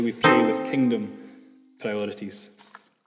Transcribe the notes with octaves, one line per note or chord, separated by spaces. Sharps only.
C4 D#4 A4